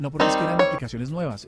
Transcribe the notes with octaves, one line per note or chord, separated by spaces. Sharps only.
D#3 G3 C4 D#4
C#5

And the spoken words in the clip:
No, porque es que eran aplicaciones nuevas.